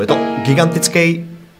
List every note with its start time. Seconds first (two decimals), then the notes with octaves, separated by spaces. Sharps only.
0.09 A#3 E4 G#4 A#4 D#5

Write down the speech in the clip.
Je to gigantický